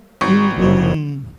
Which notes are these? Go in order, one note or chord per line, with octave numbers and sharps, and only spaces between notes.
G#1 C#6
F#1 F2 C3